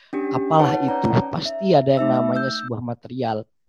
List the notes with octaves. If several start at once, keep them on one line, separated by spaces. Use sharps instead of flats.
C#4 D4 G4
D#4 B4 C#5 F#5 A5
C#4 C#5 D5 A#5
E5
A3 D#4 E5 E6
E6 G6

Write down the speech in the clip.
apalah itu pasti ada yang namanya sebuah material.